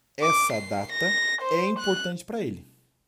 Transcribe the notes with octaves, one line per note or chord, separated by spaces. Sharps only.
D6
C7
A#6
C5
F#6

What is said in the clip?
essa data é importante para ele.